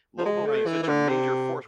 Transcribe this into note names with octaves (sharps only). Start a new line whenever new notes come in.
F3
G#3
A3
E3
E3
D3
C3